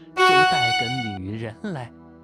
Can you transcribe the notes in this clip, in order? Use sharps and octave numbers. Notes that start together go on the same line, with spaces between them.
F#4 F#5